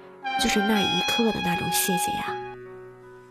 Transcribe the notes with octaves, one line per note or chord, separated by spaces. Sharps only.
C4 F4 G5
G#5
G#5